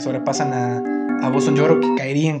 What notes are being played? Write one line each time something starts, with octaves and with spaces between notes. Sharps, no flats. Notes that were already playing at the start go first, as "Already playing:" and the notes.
Already playing: D4 E5
B3
G4 F#5
B3
D4
B3
G4
B3
A#5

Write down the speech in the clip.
sobrepasan a, a Boston. Yo creo que caerían